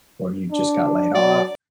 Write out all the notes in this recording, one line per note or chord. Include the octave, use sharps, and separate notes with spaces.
D4
F#3 D5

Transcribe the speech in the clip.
or you just got laid off